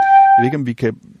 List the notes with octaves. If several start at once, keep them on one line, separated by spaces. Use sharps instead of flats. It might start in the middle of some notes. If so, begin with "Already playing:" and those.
Already playing: G5